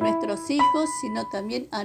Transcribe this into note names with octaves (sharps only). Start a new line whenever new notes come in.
E4
B5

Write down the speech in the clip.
nuestros hijos, sino también a